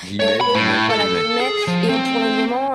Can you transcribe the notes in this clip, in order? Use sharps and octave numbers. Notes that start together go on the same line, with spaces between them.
C#5
B5
A2
A4
G#4
F3
C4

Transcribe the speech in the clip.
et on peut, voilà, Et on, pour le moment,